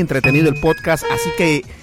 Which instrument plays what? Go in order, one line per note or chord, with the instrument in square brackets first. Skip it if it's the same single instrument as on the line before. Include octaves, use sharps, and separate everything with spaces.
[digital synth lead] D3 [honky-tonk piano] D#7
[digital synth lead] G#6
[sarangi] A#4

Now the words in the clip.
entretenido el podcast, así que